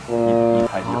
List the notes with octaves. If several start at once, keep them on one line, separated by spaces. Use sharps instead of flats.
A#2